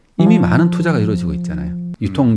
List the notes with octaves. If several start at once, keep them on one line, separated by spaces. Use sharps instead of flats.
E3
F3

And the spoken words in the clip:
이미 많은 투자가 이루어지고 있잖아요. 유통 음.